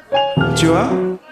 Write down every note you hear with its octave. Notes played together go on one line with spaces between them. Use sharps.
C#5 G#5 F7
D#1 F6
F#3